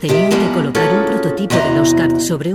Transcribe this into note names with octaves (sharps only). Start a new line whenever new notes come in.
C3 G4 D#5 E5
F3 G3 G#3 A#3 B3
A#3 C#4 F4 F#4 G#4 A4
E2 C3 F#4 D#5 A#5